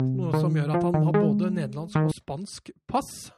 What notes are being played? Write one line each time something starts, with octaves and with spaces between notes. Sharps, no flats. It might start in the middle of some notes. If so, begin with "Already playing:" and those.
Already playing: C3
D#3
F3
D#3
G#3
D#3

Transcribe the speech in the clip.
noe som gjør at han har både nederlandsk og spansk pass.